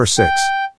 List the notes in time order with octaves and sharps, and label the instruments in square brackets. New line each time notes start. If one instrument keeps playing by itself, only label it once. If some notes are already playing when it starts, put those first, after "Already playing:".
[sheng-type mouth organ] G5